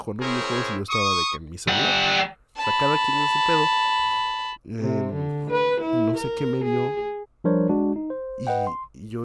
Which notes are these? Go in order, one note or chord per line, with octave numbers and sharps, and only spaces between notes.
C4 E4 G#4 A#4 C5 C#5
C#6 D#6
G3 F#5
A5 B5
C3
D3
B4
E4
A#4
G#4
F3 G3 D4 A#4 C5 C#5
G#3 D4 F#4
D#4
C5
B4 D#5 F#5 G5
C6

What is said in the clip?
jugando videojuegos y yo estaba de que en mi celular. O sea, cada quien en su pedo. Em, y no sé qué me dio. Y, yo